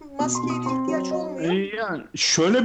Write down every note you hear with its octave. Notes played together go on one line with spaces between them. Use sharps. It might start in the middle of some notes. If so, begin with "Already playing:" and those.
B2 D#6
C6
B2
D#6
C4 C6
F#3
D#5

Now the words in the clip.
maskeye de ihtiyaç olmuyor. e, yani şöyle